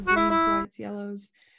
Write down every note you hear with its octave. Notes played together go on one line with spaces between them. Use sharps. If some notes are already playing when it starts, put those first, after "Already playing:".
F#4
E4
E4